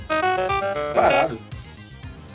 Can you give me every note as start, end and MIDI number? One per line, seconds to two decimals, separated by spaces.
0.10 0.20 63
0.23 0.33 66
0.38 0.46 54
0.49 0.58 67
0.61 0.70 55
0.75 0.90 50
0.94 1.09 46
1.09 1.21 61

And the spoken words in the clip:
Parado.